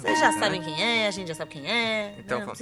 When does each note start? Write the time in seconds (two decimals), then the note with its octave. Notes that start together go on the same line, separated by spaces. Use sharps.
0.08 D#4 A#5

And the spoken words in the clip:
Vocês já né? sabem quem é, a gente já sabe quem é. Então, não vamos.